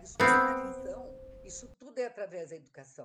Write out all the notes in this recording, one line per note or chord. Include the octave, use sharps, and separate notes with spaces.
B3 C4